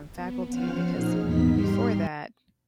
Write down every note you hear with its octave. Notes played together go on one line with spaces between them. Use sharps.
B3
F3 C#4 F4 C5 F#5 F6
A#2 D#4 G#4 F6
E2 G#2 B3 D#4 B6
G3 D#4 G4 C6 F6